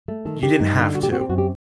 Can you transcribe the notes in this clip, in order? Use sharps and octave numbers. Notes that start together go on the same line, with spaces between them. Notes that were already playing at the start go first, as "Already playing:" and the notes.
A3
D#3 A4
D#3 G4
G2 D#4
D3
A#2 F#4
G4
C4 F#4
G4
F#2 F#4
G4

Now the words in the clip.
You didn't have to.